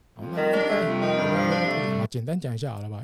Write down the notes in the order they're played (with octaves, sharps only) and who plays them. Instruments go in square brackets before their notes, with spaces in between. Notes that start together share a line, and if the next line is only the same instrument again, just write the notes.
[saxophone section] F2 [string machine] G3
[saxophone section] D#3
D4
[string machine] C3 [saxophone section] A3
[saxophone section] F2
D#3
G2
F3
D4
A3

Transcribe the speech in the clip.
好，那应该要不要要不要再讲啊？简单讲一下好了吧？